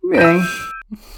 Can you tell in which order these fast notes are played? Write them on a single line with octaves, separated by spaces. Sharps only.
D7 G6 D#7 E6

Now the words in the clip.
Bien.